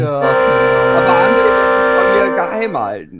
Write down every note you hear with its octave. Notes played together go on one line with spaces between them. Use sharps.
C4 A#4 D5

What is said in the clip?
Ach, Mann. Aber André wollte es von mir geheim halten.